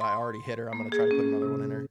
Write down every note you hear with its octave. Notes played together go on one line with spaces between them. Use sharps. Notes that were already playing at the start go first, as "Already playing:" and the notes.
C6
A#3
G#4
C#4
C3